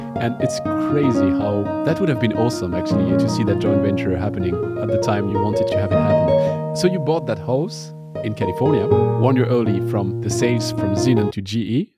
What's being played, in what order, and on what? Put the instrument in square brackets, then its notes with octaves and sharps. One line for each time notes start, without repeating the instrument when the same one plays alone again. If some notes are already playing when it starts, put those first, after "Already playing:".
Already playing: [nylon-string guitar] C#3 A#3
F5
D#5
D#4
F4
D#4
C#4
D#4
D#4
D#4
D#4
D#4
F4
D#4
A#2 F3 G#3 C#4
C#4
D#4
F4
C#4
F4
G#4
F4
D#5
C#5
A#4
G#4
A#4
C#5
D#5
D#3 A#3 D#5
D#5
C#5
D#5
D#5
A#4
G#4
A#2 A#3 G#4
F4
F4
D#4
D#4
D#4
F4
G#4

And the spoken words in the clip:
And it's crazy how that would have been awesome, actually, to see that joint venture happening at the time you wanted to have it happen. So you bought that house in California, one year early from the sales from Zenon to GE.